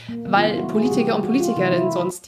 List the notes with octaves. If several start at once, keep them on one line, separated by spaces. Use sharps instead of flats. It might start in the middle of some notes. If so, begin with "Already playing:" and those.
Already playing: A#2
A#3
C#3 E3 G3 B3
F4
E4
F#4
G#4
F#4
C3 E3 G3 A#3 G4
F#4
F4
C3 E3 A3 E4
E4